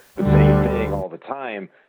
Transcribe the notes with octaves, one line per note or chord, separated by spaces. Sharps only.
D2 D3 G3